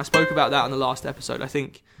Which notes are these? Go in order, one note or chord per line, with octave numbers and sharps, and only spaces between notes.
C5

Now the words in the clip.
I spoke about that in the last episode. I think